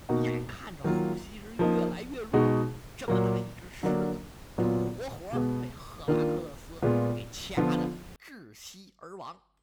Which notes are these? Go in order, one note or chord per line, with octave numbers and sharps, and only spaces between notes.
B2 A#3 D#4 F#4
D#3 F#3 A#3 F4
F3 A#3 D#4
B2 G#3 D#4 F#4
A#2 F#3 A#3
D3 F#3 A#3 D4
A#2 F#3 B3 F4
B2 G#3 B3
D#3 A#3 D4 F4
A#2 G#3 B3 F4
D3 F3 B3 F4